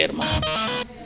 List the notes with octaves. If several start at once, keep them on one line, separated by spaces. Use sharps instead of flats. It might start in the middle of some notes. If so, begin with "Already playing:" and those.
D2 D#4
A#4 D#5
A3 E5
C#2 B4